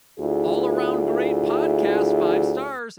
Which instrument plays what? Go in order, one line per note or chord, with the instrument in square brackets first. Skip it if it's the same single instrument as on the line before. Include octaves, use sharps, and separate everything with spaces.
[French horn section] D2 E4 F4 G#4